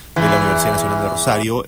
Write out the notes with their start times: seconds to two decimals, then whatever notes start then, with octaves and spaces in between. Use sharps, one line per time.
0.16 E2 E3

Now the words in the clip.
de la Universidad Nacional de Rosario.